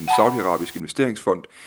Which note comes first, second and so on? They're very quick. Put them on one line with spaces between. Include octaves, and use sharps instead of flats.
F#5 A5 B5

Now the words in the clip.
en saudiarabisk investeringsfond,